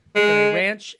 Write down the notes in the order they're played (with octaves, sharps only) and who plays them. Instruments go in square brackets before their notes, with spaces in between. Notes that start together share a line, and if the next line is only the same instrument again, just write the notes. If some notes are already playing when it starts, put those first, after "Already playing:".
[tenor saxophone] G#3